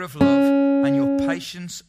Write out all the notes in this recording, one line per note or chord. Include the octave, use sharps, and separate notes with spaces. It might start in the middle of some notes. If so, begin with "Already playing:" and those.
C#4